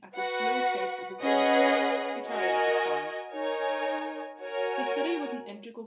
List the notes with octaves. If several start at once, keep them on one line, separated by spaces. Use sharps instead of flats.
F#4 B4 F#5
C#4 G#4 B4 D#5 F#5
F#4 A#4 D#5 G#5
D#4 A#4 C#5 G#5
F#4 A#4 C#5 G#5